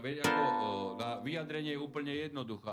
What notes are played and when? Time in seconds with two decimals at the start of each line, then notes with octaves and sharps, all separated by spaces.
0.24 B3 D4 F4 A4 A#4 C5